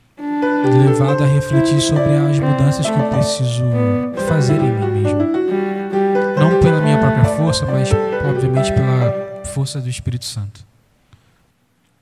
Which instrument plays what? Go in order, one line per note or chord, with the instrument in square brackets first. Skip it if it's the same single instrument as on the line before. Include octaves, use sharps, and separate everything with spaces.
[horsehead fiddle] D4
[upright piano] B4
G4
A4
C5
[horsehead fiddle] E4
[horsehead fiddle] E4 [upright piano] D5
[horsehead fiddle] C4
[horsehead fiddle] A3 [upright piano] E5
[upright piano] D5
D5
[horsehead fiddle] B3
[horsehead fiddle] G3 [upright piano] C5
[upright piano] B4
F#4
E4
G4
F#4
D4
E4
F#4
[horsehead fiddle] G3
[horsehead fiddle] G3 [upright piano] G4
[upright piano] B4
[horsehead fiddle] G3 [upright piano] C5
[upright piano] G4
B4
[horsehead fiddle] A3
[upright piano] D5
C5
[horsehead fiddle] G3 [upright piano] D5
[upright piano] A4
B4
F#4
G4
[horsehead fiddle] G3 [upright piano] E5
[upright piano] D5